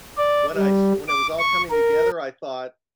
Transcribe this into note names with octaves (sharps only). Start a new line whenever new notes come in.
D5
G3
D6
C#6
A#4